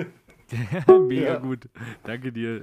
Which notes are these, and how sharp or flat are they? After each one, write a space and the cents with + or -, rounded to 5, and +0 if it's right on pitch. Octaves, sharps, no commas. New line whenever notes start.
F#4 +15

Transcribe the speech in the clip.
mega Ja. gut. Danke dir.